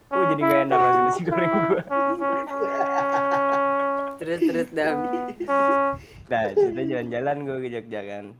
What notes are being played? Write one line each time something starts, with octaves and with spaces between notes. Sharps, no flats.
C#4
E4
F#4
E4
C#4
C#4
C#4
B3
C#4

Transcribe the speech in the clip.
Oh, jadi nggak enak langsung nasi goreng gue. terus terus dam Nah, kita jalan-jalan gue ke Jogja kan.